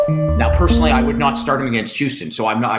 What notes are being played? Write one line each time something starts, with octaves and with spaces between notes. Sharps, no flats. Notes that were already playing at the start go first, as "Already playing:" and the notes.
Already playing: D5
D#3
D#2
A#1
A#3
A#3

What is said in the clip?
now, personally, I would not start him against Houston, so I'm not.